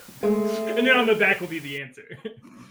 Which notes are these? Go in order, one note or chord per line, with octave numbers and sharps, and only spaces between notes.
G#3 A3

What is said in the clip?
and then on the back will be the answer.